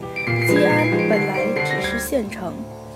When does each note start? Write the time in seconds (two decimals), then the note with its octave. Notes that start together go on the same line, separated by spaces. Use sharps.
0.16 D7
0.27 A#2 C7
0.42 C7
0.49 F3 G#3
0.56 G#6
0.70 A#2 C7
0.79 D7
0.84 C7
0.92 F3 G#3
0.99 D7
1.13 D3 C7
1.34 G3 D7
1.56 D3 C7
1.71 A#6
1.77 G3
1.84 G#6